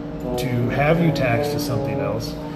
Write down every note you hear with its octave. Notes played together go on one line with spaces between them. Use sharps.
B2
C3
C#3
D3
C#3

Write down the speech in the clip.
to have you taxed to something else?